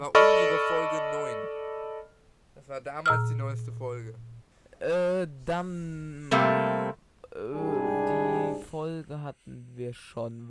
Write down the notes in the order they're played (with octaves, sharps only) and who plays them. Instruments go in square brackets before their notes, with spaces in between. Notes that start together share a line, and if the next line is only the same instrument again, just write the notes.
[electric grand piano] A4 D5 D#5 B5 C#6 F6
[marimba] A#2 E6 F6
[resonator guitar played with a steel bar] C3 G3 A3 A#3 C4
[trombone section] C2 G#2 G3 D4 G4 G#4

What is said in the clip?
war unsere Folge 9. Das war damals die neueste Folge. Äh, dann. Äh, die Folge hatten wir schon.